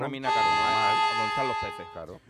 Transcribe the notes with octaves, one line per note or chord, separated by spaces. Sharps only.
G#4 A5